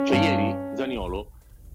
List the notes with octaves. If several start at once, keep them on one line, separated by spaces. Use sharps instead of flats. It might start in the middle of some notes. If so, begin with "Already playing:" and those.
Already playing: C#4
G2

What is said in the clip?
Cioè ieri Zaniolo,